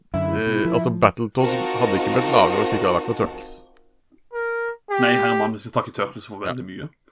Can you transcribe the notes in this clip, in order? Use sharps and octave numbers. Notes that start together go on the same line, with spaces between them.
F#2 D3 E4
B2
F3
C4 D#4 F4 F#4 A#4 A5
A#4
G4